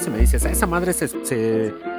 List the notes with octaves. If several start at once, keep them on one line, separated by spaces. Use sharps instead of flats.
B1